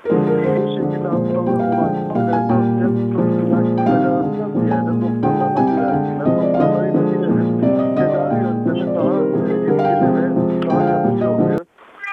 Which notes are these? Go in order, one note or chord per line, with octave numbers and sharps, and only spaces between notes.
A#4
D3 F3 G#3 C5
A#4
D3 G#3 C5
D3 F3 G#3
A#2 F3 G#3 C5
C5
A#2 G3 G5
F5
G5
D3 F3 G#3
A#2 G3 F5
G#5
A#2 G3 G5
A#2 G3
A#2 F3 G#3
A#2 F3 G#3
G5
C3 D#3 G3 F5
D3 G#3
A#2 F3 G#3
G#5
A#2 G#3
D3 G#3 G5
G5
C3 G3 G#5
G5
F5
D3 G#3 G5
C3 F3 G#3 D#5
D5
F5
D3 F3 G#3 D#5
D3 F3 G#3
A#2 F3 G#3
C3 G3 D5
D#5
D3 G3 D#5
D5
F5
A#2 G#3 G5
C3 F3 G#3
D5
C3 D#3 G3 C5
A#4
C3 F3 G#3 G#4
G#4
D3 G3 A#4
F5
G5
C3 F3 G#3
C3 F3 G#3
D3 F3 G#3 G5
F5
G5
A#2 G3
D#5
D3 F3 G#3